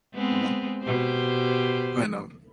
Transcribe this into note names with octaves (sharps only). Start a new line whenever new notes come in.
G#3 B3 C4
B2 G4 C5